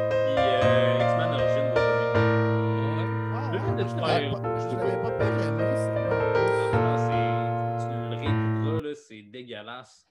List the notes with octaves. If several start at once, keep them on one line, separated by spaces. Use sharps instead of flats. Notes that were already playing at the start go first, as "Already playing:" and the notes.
Already playing: A2 C5 D#5
C5 D#5
D5 F5
A#2 C5 D#5
D5 F5
C5 D#5
A#4 D5
A2 A#4 D5
G4
A#2 F4
G4
F4 A4
A4
G4 A#4
C5
A2 A#4 D5
C5 D#5
D5
C5
A#4
A4 C5
G4 A#4
A#2 F4 A4
F4
A2